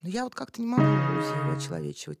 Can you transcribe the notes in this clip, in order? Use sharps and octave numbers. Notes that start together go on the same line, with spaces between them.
C#3 D#4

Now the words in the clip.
Но я вот как-то не могу УЗИ очеловечивать.